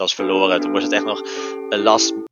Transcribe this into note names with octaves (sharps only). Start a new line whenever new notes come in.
B3 D4 F#4 A4 B4
B3 D4 F#4 A4
C#4 G4 A4
C#4 G4 A4
C#4 E4 G4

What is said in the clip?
als verloren. Toen was het echt nog een last.